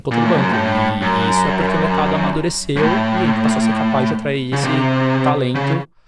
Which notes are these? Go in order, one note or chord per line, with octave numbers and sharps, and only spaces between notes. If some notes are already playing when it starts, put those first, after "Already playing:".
A#2
A2
F#2
A2
F#2
F#2
A2
C#3
C3
C#3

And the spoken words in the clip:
conta no banco. E, e isso é porque o mercado amadureceu e a gente passou a ser capaz de atrair esse talento